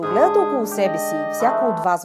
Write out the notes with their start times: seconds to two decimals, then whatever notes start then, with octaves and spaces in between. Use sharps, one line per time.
0.02 G#2 D3 G#4 C6
0.71 G4
0.85 D#5
1.40 E3 G#3 A3